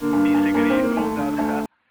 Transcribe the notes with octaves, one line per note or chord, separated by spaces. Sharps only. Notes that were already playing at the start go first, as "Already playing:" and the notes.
Already playing: D3 A#3
G2
G2
G2 A#3
C4
D#3
A#3
D#2 A3
D3
D2 A3